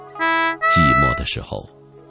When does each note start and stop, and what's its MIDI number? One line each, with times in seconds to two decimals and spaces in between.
0.20 0.50 64
0.62 1.18 76